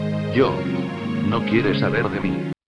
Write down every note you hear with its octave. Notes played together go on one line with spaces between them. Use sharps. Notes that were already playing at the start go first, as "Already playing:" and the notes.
Already playing: G#2 D#3 G#3 C5 D#5
F#2 C#3 F#3 C4 F4 A#4 C#5
G#2 D#3 A#3 A#4 C#5
C#3 G#3 C#4 G#4 C5
D#3 F#3 C#4 F4